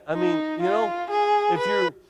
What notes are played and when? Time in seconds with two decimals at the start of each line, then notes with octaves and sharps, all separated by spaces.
0.14 D#4
0.62 F4
1.10 G#4
1.59 B4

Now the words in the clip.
I mean, you know, if you